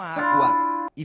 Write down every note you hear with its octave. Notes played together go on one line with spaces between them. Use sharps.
D4 E4 F4